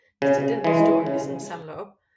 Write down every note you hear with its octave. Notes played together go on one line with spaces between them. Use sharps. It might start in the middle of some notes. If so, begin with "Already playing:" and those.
C#3
E3 G#3
C#3